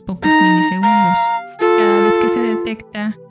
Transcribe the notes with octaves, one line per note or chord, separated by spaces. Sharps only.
D#4 A#5
F5 A#5
F4 A4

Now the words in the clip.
pocos milisegundos. Cada vez que se detecta,